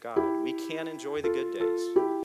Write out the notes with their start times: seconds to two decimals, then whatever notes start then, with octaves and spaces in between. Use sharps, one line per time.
0.16 E4 G4
1.24 F4 A4
1.60 F4 A4
1.96 E4 G4